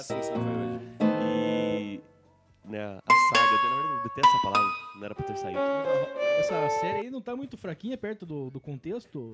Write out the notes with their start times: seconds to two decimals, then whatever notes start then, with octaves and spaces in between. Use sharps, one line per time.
0.10 E4 G4 A#4 D#5 E5
0.35 F2 A#2 F#4
1.00 D#3 E3 A3 B3 D#4 C5
3.10 C6
3.35 C#5
4.23 B5
4.55 D#6
5.17 G4
5.55 C#4
5.88 C5
6.18 D5
6.52 A4